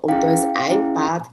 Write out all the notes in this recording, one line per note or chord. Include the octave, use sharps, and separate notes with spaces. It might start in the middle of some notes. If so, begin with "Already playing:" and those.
C#4 E4 G#4 F5 G5
C#4 E4 G#4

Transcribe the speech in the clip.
Und da ist ein Bad